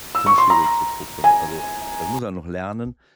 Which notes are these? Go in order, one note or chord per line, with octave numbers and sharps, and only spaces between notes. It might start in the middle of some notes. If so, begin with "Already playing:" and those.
E6
C#6
C6
A#5
G#5